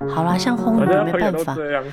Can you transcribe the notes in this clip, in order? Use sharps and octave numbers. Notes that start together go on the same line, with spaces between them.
C#3
F#3
F#3
F#4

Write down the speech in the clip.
好啦，像红鱼没办法。